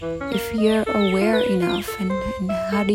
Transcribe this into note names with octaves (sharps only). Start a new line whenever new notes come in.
E3
C#4
A#3
D#5
A4
F4
B4
F4
A4
C5
E5
A4